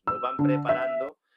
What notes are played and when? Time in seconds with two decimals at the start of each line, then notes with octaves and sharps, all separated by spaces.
0.07 E6
0.39 D3
0.69 E5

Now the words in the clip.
Nos van preparando